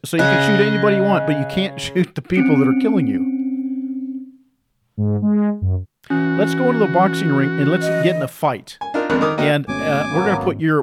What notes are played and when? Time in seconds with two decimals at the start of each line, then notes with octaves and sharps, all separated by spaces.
0.19 C#3 D#5 F#6
2.34 C4 C#4 C#7 D7
4.97 G#2
5.22 G#3
5.61 F#2
6.10 E3 C#4 F#4
7.82 D#5
8.81 G#5
8.94 D4 D#4 F4 A#4
9.10 G#1 F2 B3 D4 A#4 F#6
9.21 D#3 A#4 D6 D#6
9.38 A#3 F#4 D#5 G5
9.68 G#1 B2 A3 C#4 G#5 D6
10.10 F#3 A#3 B3
10.23 G#2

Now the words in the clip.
So you can shoot anybody you want, but you can't shoot the people that are killing you. Let's go into the boxing ring and let's get in a fight. And uh, we're going to put your